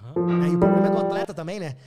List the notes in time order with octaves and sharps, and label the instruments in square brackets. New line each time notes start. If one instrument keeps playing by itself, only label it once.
[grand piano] F3
G3